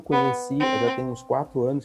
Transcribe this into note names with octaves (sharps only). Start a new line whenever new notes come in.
B3
C4